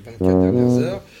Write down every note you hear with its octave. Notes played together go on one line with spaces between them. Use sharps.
F#2
B2